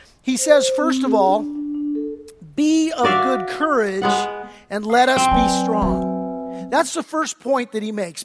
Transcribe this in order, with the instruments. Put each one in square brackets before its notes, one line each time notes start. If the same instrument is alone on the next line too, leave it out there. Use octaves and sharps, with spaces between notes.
[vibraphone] C5
C4
G#4
D4
D4
D4
A4
[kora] F#4 D5 E5 F5
G#3 B3 F#5
[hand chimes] F5 D#6 C7
[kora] C4
[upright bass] F#3 [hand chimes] B4 D5 G#5
[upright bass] F#3 [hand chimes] B4 E5 G#5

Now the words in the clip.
he says, first of all, be of good courage and let us be strong. That's the first point that he makes.